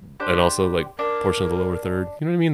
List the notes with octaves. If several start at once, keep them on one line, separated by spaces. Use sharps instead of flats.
D4 G4 C5
D4 A#4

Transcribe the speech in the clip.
and also like portion of the lower third. You know what I mean?